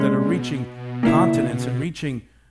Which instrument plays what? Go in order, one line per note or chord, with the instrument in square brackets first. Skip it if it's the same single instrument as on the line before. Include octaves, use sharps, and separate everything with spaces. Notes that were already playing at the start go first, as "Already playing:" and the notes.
Already playing: [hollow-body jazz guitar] A#2 G#3 C#4
[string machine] B2
B2
B2
[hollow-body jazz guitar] A#2 A#3 E4 [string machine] C#3
[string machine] B2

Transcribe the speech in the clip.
that are reaching continents and reaching